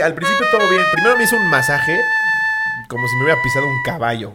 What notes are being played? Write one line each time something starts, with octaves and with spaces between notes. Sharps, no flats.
C#5
D#5
C#5
D#5
G#5
A5
A5
B5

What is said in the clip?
Al principio todo bien. Primero me hizo un masaje, como si me hubiera pisado un caballo.